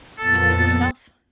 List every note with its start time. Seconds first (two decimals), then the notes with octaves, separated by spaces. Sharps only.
0.19 F2 A#2 B3 A4 A6